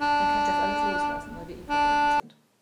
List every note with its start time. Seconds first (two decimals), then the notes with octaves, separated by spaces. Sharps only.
0.01 D4
1.69 D4